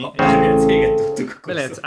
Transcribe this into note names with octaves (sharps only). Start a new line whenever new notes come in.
A1 C#3 C4 A4